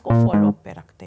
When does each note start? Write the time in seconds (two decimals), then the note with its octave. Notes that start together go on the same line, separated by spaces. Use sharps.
0.10 A#2
0.33 G#2